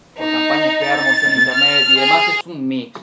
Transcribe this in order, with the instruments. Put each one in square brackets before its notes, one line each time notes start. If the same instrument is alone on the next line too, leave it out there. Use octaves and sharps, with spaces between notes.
[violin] D#4
A6
F6
G#4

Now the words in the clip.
por campañas que armo yo en internet y demás, es un mix.